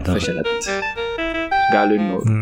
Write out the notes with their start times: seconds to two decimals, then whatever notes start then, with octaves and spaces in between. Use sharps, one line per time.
0.23 B4
0.45 A#4
0.67 G3
0.82 A5
0.97 A#4
1.18 E4
1.34 E4
1.52 G5
1.98 F3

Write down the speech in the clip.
فشلت. قالوا إنه